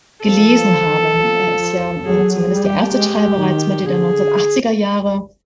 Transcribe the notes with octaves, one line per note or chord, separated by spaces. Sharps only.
F3 A4
F3
F#3 G#4
G#4
G3
G4
G#3 G4
D#3
D3 G#4